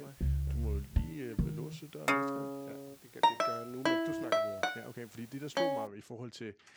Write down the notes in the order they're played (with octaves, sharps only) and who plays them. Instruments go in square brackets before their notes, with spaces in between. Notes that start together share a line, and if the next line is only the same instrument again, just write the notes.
[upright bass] C#2
D4
D#3
[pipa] C#3
[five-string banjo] A#5
E5
E4
E5
F#5
C#4